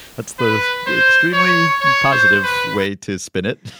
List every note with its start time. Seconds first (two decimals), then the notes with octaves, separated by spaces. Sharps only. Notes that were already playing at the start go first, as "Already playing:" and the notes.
0.39 B4
0.87 C5
1.33 C#5
1.81 C#5
2.12 C5
2.44 B4